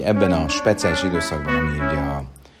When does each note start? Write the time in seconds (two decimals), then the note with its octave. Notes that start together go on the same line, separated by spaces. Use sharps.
0.16 C#4 C#5
0.48 D4 C#5
0.81 C#4 D4
1.14 E4
1.47 B3 F#4
1.79 C#4 E4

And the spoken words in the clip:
ebben a speciális időszakban, ami ugye a